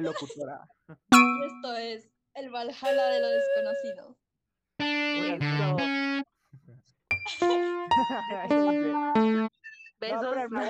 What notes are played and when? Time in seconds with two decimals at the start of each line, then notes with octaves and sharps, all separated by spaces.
1.12 B3 C#6 E6 D7 D#7
2.85 C#5
4.80 D4
5.41 D3
5.78 C#4
7.11 D7
7.42 F4
7.91 A#5
8.50 D4
9.15 A3